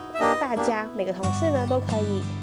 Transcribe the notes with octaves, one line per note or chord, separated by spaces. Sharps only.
E5
A#3 D4 G4 D#5
A#3 D4 G4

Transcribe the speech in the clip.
大家每个同事呢都可以